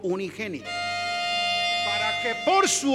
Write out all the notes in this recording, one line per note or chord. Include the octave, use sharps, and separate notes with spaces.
D#5 F5